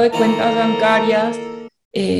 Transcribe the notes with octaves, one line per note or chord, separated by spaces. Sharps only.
D#3 F3 A#3 E4 A4 A#5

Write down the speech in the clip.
de cuentas bancarias